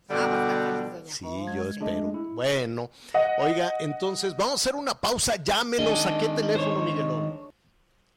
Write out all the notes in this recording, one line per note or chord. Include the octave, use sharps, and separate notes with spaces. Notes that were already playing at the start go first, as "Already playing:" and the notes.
B2 D3 G3
G#3 G#6
G#3 A3 D4
E4
D#5 F#5
D#3 G#3 D4 G#4 D#5
C5 C#5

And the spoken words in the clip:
Sí, ah, va a estar feliz doña Sí, José. yo espero. Bueno, oiga, entonces vamos a hacer una pausa. Llámenos a qué teléfono, Miguelón.